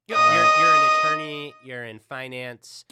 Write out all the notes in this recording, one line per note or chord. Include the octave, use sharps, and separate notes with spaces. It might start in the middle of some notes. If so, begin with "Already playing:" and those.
D#5 D#6